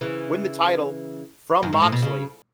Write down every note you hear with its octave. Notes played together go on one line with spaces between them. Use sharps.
C#3 E3
F#2
G#2
A2
B2
C#3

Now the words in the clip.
win the title from Moxley